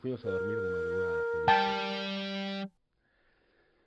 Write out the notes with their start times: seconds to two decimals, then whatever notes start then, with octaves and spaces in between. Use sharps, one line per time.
0.23 A#4
1.48 G3 G5 A5